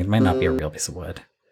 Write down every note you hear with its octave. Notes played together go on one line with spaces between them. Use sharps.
C3